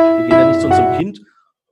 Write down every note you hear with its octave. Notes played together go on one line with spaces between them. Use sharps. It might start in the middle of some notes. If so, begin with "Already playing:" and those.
Already playing: E4 E5
E4 E5
F#4 F#5